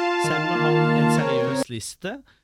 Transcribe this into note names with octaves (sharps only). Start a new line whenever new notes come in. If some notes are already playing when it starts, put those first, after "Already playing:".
Already playing: F4 F5 A5
D#3
A#3
D#3
C4 A#4 C#5
C#3